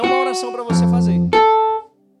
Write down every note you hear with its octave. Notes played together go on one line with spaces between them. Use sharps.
F#4
F2
A4